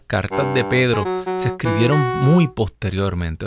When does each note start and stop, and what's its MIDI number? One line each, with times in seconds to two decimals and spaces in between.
0.32 0.83 43
0.92 1.01 56
1.05 1.20 54
1.26 1.53 54
1.65 1.87 52
1.92 2.49 66